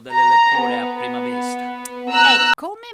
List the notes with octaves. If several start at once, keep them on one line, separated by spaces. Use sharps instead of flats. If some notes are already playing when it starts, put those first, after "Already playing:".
A#5
B3
A#5 E6 F#6